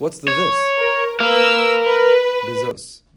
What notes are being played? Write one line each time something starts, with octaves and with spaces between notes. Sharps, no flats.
C#5
A#4
A#4 B4 F5 E6
B4